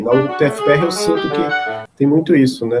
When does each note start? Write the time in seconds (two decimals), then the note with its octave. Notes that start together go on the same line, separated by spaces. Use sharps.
0.11 D4
0.29 F#4
0.43 A3
0.58 G#4
0.80 F#3
0.96 G#3
1.15 G4
1.30 D3
1.50 F#5
1.66 A2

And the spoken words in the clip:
na UTFPR eu sinto que tem muito isso, né?